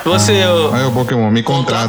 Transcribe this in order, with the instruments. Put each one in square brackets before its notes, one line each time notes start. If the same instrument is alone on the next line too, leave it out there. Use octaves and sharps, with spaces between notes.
[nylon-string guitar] G#2